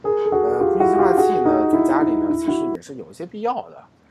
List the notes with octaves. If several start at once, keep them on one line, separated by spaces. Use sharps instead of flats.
G#4 A#4
A4
F#4 G#4
F4 G4
E4 F#4
F4 G4
F#4 G#4
D#4
E4
D#4
E4
E4 F#4